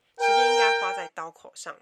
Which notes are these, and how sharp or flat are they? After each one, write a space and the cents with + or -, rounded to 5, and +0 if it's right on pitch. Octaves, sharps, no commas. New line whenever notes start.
A#4 +0 G5 +20